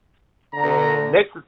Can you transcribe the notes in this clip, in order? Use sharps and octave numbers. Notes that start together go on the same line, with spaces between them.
D3 A#5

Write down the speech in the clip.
And next